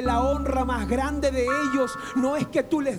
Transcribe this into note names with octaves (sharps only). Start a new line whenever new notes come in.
C#2 C#4 E6
C#6 E6 F6 A6